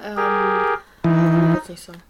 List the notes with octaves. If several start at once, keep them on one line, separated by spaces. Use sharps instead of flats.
G4 G#4 A#4
E3 D#4